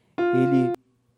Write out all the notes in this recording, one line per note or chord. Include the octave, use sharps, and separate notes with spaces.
F4